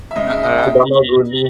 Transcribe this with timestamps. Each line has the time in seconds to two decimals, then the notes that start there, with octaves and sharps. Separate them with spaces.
0.11 E5
0.16 C#3 G#3 D#5
0.30 E5
0.43 D#5
0.58 G5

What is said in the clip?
Aham. Dá uma E.